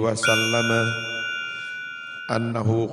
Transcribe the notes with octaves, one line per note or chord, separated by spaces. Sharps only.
F6 F#6 D7 D#7 F7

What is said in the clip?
wasallam annahu